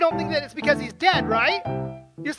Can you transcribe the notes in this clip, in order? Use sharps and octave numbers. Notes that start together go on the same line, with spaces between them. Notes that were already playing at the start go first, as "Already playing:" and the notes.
B1 A2 G3 F5 A5
E2 D3 A3
E2 D3 A3 E5 G5
E5 G5
F5 A5
C2 C3 G3 E5 G5
E3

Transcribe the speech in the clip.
don't think that it's because he's dead, right? You just